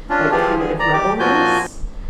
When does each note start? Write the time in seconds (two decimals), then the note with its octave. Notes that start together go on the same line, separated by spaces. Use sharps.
0.10 C#4 D4 F4
0.31 E3 F3 F4 G4 G#4
0.59 D3 G#4
0.79 D5 A#5
0.94 G4 D6
1.19 A#2 F3 F4 F#4 G#5 G6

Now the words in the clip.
like creative rebelness.